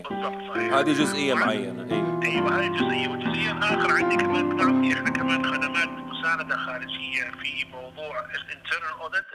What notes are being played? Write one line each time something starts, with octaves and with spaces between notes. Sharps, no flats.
G3 G4
A2 F4
G3
B2
E3 F4
G2 F4
B2 G4
E2
F3 G4
F4
G2
D4
C3 C4
C4
E2
C4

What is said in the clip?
بالضبط صحيح. هذه جزئية وع- معينة أيوه. أيوه هذه جزئية. والجزئيه الآخر عندي كمان بنعطي إحنا كمان خدمات مساندة خارجية في موضوع ال internal audit